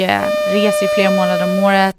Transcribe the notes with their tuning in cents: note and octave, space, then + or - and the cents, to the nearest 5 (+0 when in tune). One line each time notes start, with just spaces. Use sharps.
D5 +45